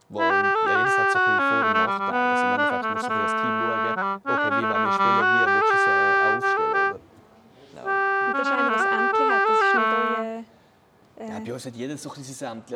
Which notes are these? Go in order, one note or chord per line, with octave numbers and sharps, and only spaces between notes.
E4
G4
G4
A4
G4
F#4
G4
F#4
C#4
A3
A3
G3
G3
B3
D4
B3
A3
A3
B3
A3
F#3
G3
C#4
D4
C#4
A3
A3
G3
G3
F#4
G4
A4
G4
G4
A4
G4
G4
C#4
C#4
C#4
A3
G4
G4
A4
G4
A4
G4
A3